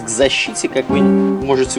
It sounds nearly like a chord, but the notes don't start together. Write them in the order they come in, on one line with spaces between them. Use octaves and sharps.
C#4 C#5 G3 G4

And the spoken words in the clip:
к защите, как вы можете